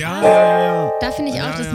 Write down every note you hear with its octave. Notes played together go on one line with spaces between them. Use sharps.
A4 C5 D5 D#5 G5 G#5